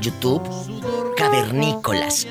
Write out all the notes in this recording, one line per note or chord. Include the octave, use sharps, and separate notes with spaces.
F#3
B4
G#4
A3
D4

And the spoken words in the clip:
YouTube. Cavernícolas.